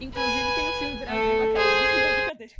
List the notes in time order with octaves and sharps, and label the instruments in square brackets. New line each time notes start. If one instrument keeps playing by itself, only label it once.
[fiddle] B4 G#5
A3 A4
G#4 C5